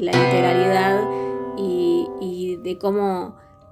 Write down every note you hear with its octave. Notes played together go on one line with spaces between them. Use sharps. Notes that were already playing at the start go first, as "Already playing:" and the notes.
C3 B3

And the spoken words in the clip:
la literalidad y, y de cómo